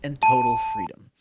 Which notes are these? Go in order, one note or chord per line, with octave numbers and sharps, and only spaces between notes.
A5